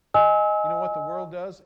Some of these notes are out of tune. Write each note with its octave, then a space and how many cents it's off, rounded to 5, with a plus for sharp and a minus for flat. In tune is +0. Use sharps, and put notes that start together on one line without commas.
D#5 +0 G#5 +0 E6 -35